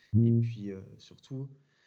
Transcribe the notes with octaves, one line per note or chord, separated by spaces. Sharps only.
G#2
A#2